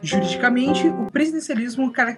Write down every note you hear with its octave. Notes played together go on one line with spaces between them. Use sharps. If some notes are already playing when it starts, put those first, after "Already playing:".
F#3 C4 G4 C5
F#3 C4 G4 C5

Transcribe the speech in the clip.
Juridicamente, o presidencialismo